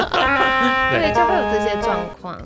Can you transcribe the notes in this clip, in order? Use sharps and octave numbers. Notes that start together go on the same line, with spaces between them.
C4
C#4
C4
G#3
A#3
G#3
A#3
G#3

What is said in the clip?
”对，就会有这些状况。